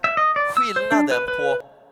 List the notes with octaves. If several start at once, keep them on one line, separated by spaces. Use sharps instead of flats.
E5
D#5
D5
E6
C5
D4
B4
B4